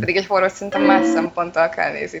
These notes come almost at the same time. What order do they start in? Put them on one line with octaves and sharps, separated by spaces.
C#5 D4 C5 E4 A#3